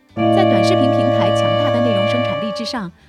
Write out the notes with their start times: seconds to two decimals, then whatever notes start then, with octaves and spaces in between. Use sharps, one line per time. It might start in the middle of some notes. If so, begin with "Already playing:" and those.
0.17 A2 C#4 D5 D#5 F5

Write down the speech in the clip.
在短视频平台强大的内容生产力之上，